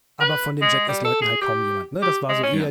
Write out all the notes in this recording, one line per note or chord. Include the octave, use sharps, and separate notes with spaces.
B4
G#3
G3
A4
G#4
G4
G4
G#3
C#4